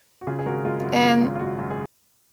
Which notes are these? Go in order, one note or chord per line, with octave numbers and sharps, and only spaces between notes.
F#4
C#3 F4 G#4
G#4
G#1 F#4 A#4
G#3 F4
F4
F#2 F#4
C#3 F4
G#1 F4
F4
G#3 F#4
F#2 F#4
G#4